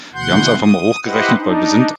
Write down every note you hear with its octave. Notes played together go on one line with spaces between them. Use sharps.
D2 B2 E3 F#5 C6 G6
D#6
E4 G4 B4 C5 D#5 F#5
D4 D#4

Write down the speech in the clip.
Wir haben es einfach mal hochgerechnet, weil wir sind